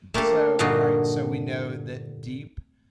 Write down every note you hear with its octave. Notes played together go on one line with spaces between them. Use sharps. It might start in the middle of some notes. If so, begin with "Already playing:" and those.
A3 A#3 D4 G4 A4
G2 A#2 D3 D#4 F4 F#4